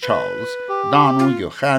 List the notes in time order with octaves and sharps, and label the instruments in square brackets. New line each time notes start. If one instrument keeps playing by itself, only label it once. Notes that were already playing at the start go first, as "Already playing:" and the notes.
[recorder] B4
[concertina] G4
[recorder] F4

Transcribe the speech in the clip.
تشارلز دانو يخا